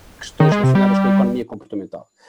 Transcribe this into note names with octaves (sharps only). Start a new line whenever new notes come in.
D#3
G#3
C3
G3